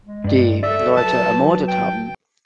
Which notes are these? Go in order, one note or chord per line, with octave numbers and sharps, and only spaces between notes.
G#3
G2 D5
A4 D5 E5
F#3 B4 A5
G5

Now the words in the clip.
die Leute ermordet haben